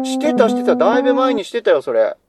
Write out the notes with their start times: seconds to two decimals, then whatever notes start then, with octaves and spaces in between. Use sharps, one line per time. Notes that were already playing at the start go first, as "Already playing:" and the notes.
Already playing: C4
0.25 B3
0.37 G#3
0.48 B3
0.93 C#4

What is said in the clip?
してたしてた。だいぶ前にしてたよ、それ。